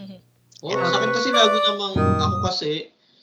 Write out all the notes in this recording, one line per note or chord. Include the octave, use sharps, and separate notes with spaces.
C3 B4 C#6
D5
F#2 A#2 D#3 G3 D#6